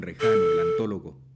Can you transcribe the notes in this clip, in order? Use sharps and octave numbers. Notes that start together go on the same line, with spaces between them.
A4